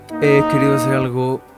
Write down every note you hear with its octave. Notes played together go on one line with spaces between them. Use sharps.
A#3 D#4